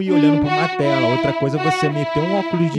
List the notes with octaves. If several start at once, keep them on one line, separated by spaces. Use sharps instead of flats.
D4
F#4
E4
F#4
E4